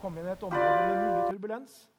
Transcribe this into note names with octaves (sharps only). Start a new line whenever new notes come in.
F4 G4 B4 D5